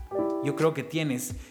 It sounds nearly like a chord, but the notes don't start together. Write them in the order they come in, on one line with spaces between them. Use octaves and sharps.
G4 D5 E4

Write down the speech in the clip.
Yo creo que tienes